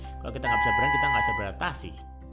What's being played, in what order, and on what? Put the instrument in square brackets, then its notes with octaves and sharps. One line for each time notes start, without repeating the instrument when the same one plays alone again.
[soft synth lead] G#5 [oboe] B5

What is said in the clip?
kalau kita nggak bisa berani kita nggak bisa beradaptasi